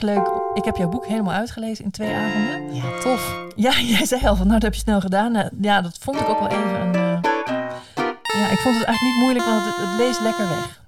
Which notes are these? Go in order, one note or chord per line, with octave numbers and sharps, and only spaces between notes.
F#4 G4 A4 F5 G5 C6
D3 F3 E4 F4 A#5
F3 D#4 F5 C#6
G#1
G3 D#4 A4
G3 A#3 G4
E4 D5
D4 E4 A4 B4 C#5
B2 C4 D#5
B3 D#4 F4 G4 A#4
A4 A#5
A5 C6
F4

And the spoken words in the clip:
leuk. Ik heb jouw boek helemaal uitgelezen in twee avonden. Ja, tof. Ja, jij zei al van, nou, dat heb je snel gedaan. Nou, ja, dat vond ik ook wel even een... Uh, ja, ik vond het eigenlijk niet moeilijk, want het, het leest lekker weg.